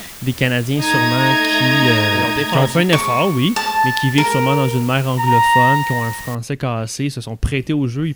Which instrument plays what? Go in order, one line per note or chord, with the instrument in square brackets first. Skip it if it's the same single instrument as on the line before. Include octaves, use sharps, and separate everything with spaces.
[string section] A3 A#5 G#6 [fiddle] D#4
[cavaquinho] C#6
A5
A#4
[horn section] A#5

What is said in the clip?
des Canadiens sûrement qui, euh, qui ont fait un effort, oui, mais qui vivent sûrement dans une mer anglophone, qui ont un français cassé, se sont prêtés au jeu, ils